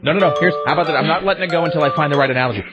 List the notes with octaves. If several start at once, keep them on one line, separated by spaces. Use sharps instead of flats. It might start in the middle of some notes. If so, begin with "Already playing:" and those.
A4 D5 F#5 D6
C#6
D6
D#6
B4 D#5 G5 E6
C5 F5 F6
F#6
D6
C#6
B4 C#6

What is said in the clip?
No, no, no. Here's how about that? I'm not letting it go until I find the right analogy.